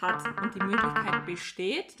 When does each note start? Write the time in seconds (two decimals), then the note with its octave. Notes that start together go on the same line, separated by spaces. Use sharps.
0.09 A3
0.14 D3
0.25 A#3
0.38 G3
0.43 A#3
0.60 G3 A#3
0.73 A#3
0.78 A3
0.84 D3
0.96 A3
1.08 D3 A#3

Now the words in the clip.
hat und die Möglichkeit besteht,